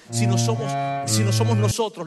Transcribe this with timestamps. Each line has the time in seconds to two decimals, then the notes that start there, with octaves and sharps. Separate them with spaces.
0.08 A#2
0.58 C#3
1.07 A2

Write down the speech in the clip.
sino somos, no somos nosotros,